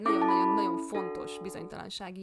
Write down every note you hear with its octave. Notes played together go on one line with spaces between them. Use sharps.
C#4 E4 A4 D6
A5
B5
D4 F#4 A4